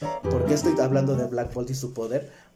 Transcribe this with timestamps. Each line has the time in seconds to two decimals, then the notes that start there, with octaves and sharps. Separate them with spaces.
0.01 A4 C#5 D5 F5 G#5 A#5
0.23 F2 A2 E3 G4 G#4 B4
0.45 A#3 C4 D4 E4 A#4 F5
0.61 C4 D#4 G4
0.91 F#3 C4
1.14 A3 B3